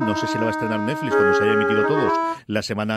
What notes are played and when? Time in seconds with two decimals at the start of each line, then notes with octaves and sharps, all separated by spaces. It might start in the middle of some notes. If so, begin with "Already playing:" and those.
Already playing: D#4 E4
1.10 C#4 G#4
1.47 C#4
1.83 D#4
1.96 F#4
2.07 E4